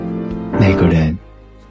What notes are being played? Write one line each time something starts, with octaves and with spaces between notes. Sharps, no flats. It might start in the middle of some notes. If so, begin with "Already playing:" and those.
Already playing: A2 F3 A3 C4 F4
C2 C3 G3 D4